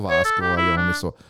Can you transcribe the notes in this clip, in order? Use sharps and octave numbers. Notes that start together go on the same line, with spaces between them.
C#5
A4
G4
E4
D4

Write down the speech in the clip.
Vasco, abbiamo messo